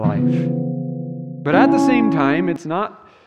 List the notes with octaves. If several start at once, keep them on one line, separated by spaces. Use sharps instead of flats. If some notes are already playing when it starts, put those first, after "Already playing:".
C#3 E3 F3 B3
C#4 E4